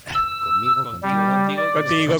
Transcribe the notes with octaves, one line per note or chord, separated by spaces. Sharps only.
E6
G3
D5